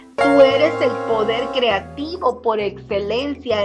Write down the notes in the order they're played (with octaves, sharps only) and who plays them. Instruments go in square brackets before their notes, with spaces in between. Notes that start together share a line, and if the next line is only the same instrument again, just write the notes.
[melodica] C4 C#4 [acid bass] A#4 [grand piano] C#5 F5